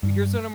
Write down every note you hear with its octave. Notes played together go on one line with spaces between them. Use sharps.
G2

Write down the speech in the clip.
Here's what I'm